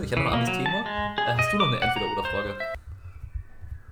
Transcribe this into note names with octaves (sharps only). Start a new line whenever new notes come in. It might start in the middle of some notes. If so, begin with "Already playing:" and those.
E3
A#3
F#3
A5
G#3
G#4
D#5
D6
F#5
A#5
C5
E5